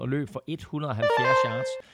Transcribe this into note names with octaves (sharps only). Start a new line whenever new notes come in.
D5
A#4
A5
C5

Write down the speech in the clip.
og løb for 170 yards.